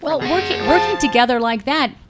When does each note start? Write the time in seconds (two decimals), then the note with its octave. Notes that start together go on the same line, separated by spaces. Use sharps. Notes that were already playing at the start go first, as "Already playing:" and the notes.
0.22 G#4 F#5
0.60 F3 A5